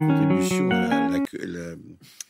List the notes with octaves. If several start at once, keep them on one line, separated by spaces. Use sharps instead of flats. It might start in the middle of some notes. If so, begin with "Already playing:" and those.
Already playing: D#3 F#5
C#4
F#3
F#3
A#3 F#5
C#4 G#5